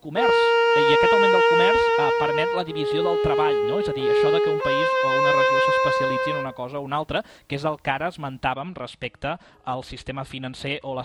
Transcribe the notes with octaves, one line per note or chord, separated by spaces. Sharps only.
A#4
G#4
G#4
C5